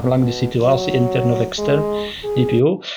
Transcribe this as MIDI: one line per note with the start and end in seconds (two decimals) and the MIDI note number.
0.18 0.51 47
0.62 1.50 54
1.58 2.09 56
2.24 2.57 68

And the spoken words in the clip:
gelang de situatie intern of extern, DPO.